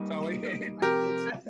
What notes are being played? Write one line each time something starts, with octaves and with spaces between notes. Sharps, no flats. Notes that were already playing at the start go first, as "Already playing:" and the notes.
Already playing: G2 G3 A#3 D#4
F2 C3 G4 A#4